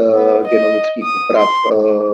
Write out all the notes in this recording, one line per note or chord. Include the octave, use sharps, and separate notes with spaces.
B3
D#5
D#6
C6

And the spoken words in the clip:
genomických úprav eh,